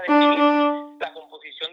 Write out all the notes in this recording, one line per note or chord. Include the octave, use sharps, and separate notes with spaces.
D4
D4